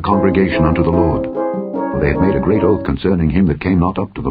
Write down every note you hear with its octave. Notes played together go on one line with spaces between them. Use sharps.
E4 G#4 C5
C4
E4 G#4 C5
C4
E4 G#4 C5
C4
E4 G#4 C5
G3
C#4 E4 A#4 C#5
G3
C#4 E4 A#4 C#5
G3
C#4 E4 A#4 C#5